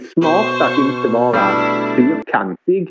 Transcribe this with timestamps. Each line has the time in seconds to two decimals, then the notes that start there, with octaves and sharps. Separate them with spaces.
0.21 B2 C5 C#6
1.34 G3 A3 D4 E4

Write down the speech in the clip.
smart att inte vara fyrkantig